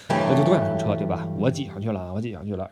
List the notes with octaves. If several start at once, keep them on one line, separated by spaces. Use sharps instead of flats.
G2 E3 F#3 G3 A3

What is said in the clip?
那就都想上车，对吧？我挤上去了，我挤上去了。